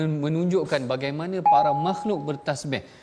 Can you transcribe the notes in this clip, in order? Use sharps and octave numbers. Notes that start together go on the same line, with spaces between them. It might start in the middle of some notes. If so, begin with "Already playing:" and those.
G#5